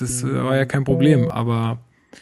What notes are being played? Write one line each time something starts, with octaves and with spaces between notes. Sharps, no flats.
B2
E3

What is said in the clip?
Das äh, war ja kein Problem. Aber